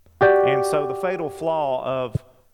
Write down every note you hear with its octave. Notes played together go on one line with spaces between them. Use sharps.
F#4 G4 D5 G5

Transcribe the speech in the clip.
And so the fatal flaw of